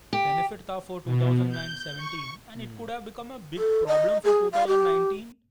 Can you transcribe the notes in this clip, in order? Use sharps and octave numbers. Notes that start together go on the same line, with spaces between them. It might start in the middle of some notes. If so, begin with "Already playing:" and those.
G4
B2
G6
C#6
A4
D#5
G#4
F5
G4